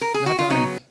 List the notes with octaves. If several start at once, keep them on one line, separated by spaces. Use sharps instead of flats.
A#4
G#4
F#4
F4
C#3 F#3 B3 D#4